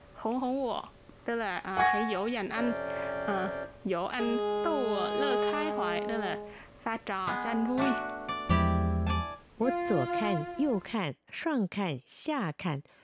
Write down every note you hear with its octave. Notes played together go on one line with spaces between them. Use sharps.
F#5 G#5 C#6 G#6 A#6
F2 C3 C#4 D5 G6
G#3 G#4
G#3 B3
A3 D4 F#4
D5
E2 F3 G#3 E4 G4 D5
D5 G#5 A5
F4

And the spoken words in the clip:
Hống wo. Tức là à, hãy dỗ dành anh. À, dỗ anh tô lơ khai hoại tức là pha trò cho anh vui 我左看右看上看下看，